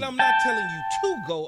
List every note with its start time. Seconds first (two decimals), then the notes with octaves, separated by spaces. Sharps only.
0.19 G5 A5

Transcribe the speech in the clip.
But I'm not telling you to go.